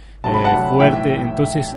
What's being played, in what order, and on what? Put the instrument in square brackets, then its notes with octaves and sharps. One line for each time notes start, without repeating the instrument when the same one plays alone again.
[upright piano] D2 C3 F#3 A5
B5
F#5 A5
D2 C3 F#3
B1 A2 E3 E5 G5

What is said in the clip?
eh, fuerte, entonces